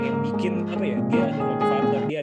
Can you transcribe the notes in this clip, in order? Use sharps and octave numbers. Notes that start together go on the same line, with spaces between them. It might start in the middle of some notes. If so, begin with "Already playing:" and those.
Already playing: G#2 A#3
G#2
G#3
F3
G#3
A#2
A#3
D#3 C#4
D#3 G#4
G#3 G#4
A#2 G#4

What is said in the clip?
yang bikin apa ya dia adalah motivator dia